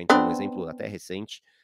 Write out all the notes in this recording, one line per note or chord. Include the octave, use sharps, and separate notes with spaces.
B3 C4 D4